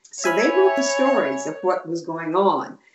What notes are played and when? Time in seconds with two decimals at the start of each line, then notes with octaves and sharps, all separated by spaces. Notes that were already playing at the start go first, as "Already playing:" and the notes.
0.24 C#5 E5 G#5 B5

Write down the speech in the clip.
So they wrote the stories of what was going on.